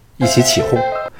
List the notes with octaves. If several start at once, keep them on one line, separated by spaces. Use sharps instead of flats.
C5 E5 F5 G#5
E5 F#5
A4 C5
C5 G5
D#5 E6